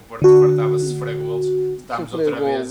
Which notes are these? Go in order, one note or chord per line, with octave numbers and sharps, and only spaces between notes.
D3 F#4